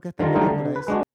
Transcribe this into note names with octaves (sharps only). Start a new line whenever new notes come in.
D3 D#3 G3 F4 A#5
E3 F#3 G3 A3 D#4 A#4
D3
B4
G#3 D4 F#4